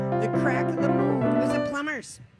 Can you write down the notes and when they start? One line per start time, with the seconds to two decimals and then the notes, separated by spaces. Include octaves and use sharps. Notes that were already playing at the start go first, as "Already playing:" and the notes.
Already playing: C3 G3 C4
0.12 F4
0.33 C3 G3 C4 E4
0.45 F4
0.56 F4
0.66 E4
0.77 C3 G3 C4 E4
0.89 F4
0.99 G4
1.09 A4
1.21 B2 B3 D4 E5
1.35 E5
1.50 D5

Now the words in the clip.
the crack of the moon it was a plumber's.